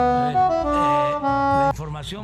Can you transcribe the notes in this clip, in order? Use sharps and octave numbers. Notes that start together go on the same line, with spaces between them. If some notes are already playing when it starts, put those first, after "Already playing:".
Already playing: B3
F#4
E4
D4
C#4